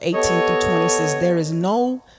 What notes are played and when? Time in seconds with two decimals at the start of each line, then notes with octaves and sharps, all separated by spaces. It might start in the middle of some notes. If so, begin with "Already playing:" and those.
0.13 B3 G4 A4 C#5 D#5